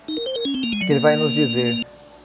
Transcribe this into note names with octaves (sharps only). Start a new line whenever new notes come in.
D#4
A#4
C5
A#4
C#4
C4
A#3
G#3
F#3
A#3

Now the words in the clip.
que Ele vai nos dizer.